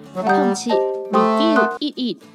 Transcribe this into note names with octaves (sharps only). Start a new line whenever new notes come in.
F#3
A3
G3 F#5 A#5 D#6 G6
G4 C5 D#5 A5
A3 C5 G5 C6 D#6
A#4 F#5 C6 D#6 F#6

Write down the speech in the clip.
零七二九一一